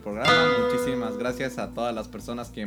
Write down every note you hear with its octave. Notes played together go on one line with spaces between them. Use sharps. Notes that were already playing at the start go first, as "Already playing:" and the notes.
B3 F5